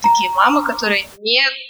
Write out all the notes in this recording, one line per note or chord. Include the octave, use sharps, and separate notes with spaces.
A#5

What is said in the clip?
такие мамы, которые не,